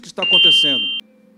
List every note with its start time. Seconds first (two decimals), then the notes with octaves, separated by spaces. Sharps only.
0.22 F7
0.33 G7
0.44 G7